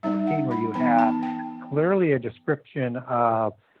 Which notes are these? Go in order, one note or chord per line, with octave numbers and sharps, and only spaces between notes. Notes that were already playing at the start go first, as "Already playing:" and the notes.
G3 D#4 E5
F#5
B5
E3 B3 D#4 B5
A5
G5